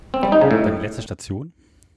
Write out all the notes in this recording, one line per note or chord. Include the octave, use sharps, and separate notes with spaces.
C4
G3
D#4
C#3
A2